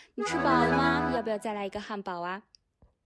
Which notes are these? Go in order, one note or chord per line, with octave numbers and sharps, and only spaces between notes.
G#4
E2 E3 B3 E4 B4
C#5
E5
E5
G#5
B5